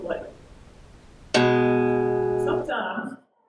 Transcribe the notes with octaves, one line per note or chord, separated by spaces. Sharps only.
B2 G#3